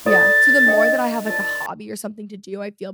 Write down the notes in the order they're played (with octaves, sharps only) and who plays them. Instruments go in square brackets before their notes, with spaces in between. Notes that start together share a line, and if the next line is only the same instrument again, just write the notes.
[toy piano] F4 A4 D5 [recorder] A6
[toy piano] D4 A4 D#5 G5
[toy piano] F4 A#4 D5 A5 [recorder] A6